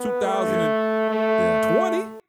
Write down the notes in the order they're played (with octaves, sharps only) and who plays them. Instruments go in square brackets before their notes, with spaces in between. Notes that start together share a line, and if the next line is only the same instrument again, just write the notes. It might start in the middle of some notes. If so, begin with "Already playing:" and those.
Already playing: [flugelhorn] B3
A3
A3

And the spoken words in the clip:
2020. Yeah.